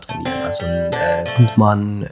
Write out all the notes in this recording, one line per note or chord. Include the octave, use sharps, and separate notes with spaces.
A3
D3 C4
G3
D3 D4
F3 A3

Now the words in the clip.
trainieren. Also ein äh, Buchmann,